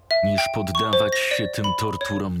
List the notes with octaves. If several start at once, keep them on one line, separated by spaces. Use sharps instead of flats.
E5
G5
C#6
C5
A#6
D5
B5
C#5